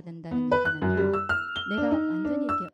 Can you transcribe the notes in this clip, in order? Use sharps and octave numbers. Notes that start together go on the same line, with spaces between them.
B3
B4
F#6
F#2
G3
E6
F6
G7
D4
D#4
D4
E6